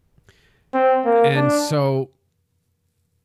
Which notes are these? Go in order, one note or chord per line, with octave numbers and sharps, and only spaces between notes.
C4
A#3
D4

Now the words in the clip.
And so